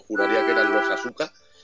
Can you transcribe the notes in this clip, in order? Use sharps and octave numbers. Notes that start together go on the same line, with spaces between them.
E4 G4 E6 F#6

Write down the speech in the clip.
juraría que eran los Asuka.